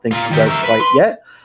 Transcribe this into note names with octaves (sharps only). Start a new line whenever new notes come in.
F4 A#4
D#3 G4
A#4 E5
B4
C6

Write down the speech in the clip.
think she does quite yet.